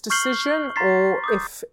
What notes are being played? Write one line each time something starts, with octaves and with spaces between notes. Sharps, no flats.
C#6 F6 G6 C7 F#7 G7
A#5 C6 A6 B6 C7
D6 D#6 G6